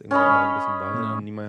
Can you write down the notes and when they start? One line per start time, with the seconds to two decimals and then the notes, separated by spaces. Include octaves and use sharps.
0.11 C#4 C#5 D#5 B5